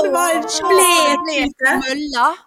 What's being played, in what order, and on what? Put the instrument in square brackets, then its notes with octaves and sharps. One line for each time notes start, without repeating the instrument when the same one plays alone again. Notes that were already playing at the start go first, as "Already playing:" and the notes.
[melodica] C#5
A#3
A4
D#4
F4